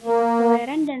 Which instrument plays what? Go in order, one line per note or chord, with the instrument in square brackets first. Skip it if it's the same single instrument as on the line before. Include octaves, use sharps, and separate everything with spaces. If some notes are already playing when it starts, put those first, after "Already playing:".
[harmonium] A#3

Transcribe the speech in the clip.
sikap toleran dan